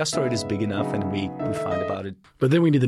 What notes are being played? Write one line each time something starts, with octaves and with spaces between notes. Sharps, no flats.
C#3 G#3 B3 D#4 E5
C#3 F#3 B3 D#4
D#3 A3 D#4 E5
E5
D#5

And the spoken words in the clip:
asteroid is big enough and we, we find about it, but then we need the